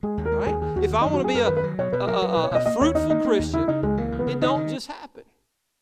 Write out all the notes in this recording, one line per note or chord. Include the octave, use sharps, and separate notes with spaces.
G#3 G#4
D#2
A#4
G#3
D#2 G#4
D#3 G#4
D#2 F#4
D#3
D#4
F#2
F#4
F#2 G#4
F#2 A#4
B4
D#3
B4
F#3
B2 C#5
B2 B4
F#3 A#4
F#3 B4
B4
B2
C#5
B2 D#5
A#3 D#5
D#2 C#5
D#3 D#4
A#3 D#4
A#3
D#2
C#3 E4
C#3 D#4
C#2 G#3
E3 A#3
C#3
B3
C#3
D#3 D#4
D#3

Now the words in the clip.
Right? If I want to be a, a, a, a fruitful Christian, it don't just happen.